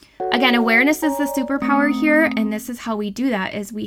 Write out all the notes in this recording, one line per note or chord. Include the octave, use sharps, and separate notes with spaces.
F#4 A4 C#5 F#5
C#5 G#5 A#5
D5
A3 C4 A#5 D#6 C#7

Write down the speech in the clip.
Again, awareness is the superpower here, and this is how we do that is we